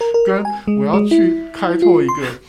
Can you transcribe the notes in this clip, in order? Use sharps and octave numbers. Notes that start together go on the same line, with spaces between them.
A#4
A#4
G#5
G#3
G#3
E4
F4
C6